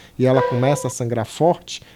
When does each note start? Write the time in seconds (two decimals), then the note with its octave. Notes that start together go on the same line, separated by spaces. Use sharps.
0.34 B4
0.37 B5
0.39 C5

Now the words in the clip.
e ela começa a sangrar forte,